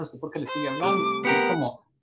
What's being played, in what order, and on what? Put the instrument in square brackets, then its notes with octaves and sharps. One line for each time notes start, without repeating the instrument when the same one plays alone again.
[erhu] C5
[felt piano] C3 G3 A3 [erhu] D6
[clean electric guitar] B3 G4 A#4 [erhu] F#5